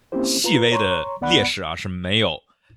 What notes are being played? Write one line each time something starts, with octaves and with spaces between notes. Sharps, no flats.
A#3 C4 C#4 E4 G4 C5
F4 B4 A#5
C#5 A#5 C6 C#6
C#2 B3 D5 F#5 B5 F#6